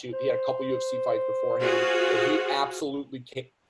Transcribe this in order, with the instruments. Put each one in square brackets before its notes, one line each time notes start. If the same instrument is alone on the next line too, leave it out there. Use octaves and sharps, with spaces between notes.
[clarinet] C5
[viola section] F4 F#4 G#4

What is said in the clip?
He, he had a couple UFC fights beforehand, but he absolutely ca-